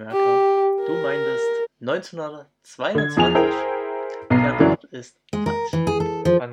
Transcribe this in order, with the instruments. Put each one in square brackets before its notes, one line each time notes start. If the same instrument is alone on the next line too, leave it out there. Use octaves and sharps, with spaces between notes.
[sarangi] G4
A#4
[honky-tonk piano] D3 G#6
E2 F3 G#4 G#5 F7
E4 G#4 A#4 C5 G5
B1 B2 B3 A#5 C7
F#2 D3 E3 F#3 D4
[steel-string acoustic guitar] G#3
A#4
E3
G#4
A4
F3